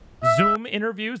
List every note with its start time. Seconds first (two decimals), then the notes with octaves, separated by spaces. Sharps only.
0.23 E5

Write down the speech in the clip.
Zoom interviews.